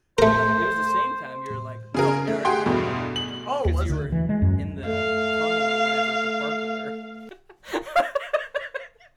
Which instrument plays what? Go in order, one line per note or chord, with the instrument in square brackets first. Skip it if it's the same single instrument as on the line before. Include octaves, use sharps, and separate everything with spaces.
[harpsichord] A3 A#4 [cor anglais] C5
[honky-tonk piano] C#3 G#4 A#4
A3
G4 G#4 F#5 G5 C6
E2 G2 B2 A3
F#7
[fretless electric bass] D#2
D2
E3
G#3
F#2
[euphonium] A3 [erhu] F5